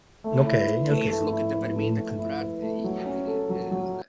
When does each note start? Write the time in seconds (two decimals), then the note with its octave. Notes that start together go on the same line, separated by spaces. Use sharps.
0.24 A3
0.46 E4
0.67 B4
0.90 A3
1.11 A3
1.33 E4
1.54 B4
1.76 A3
1.97 A3
2.19 E4
2.41 B4
2.62 A3
2.84 F#3
3.06 C#4
3.27 A4
3.50 F#3
3.71 F#3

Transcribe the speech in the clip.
Ok, Es lo que te permite comprar eh, y, adquirir eh,